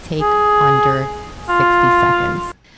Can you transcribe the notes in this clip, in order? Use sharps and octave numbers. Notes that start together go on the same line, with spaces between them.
G#4
F4